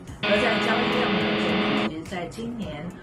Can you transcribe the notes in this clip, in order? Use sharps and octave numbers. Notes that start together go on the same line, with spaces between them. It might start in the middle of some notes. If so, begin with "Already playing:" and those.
A2 G#3